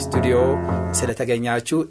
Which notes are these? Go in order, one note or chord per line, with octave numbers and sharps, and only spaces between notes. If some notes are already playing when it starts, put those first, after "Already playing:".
Already playing: F2 C#3
F2
F3
F2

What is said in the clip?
ስቱዲዮ ስለተገኛችሁ